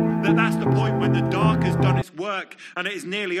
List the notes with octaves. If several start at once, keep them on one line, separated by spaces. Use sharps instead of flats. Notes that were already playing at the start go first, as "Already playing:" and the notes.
Already playing: E2 E3 A3
E3
C3
C3
E2
C3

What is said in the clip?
That that's the point when the dark has done its work and it is nearly